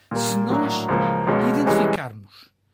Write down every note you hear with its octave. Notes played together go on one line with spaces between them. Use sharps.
A#2 G3 A#3
A2 F#3 A#3 D4 F#4
C#2 C#3 F3 A#3
C#2 B2 G#3 C#4
C2 C3 E3 G#3 C#4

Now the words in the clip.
Se nós identificarmos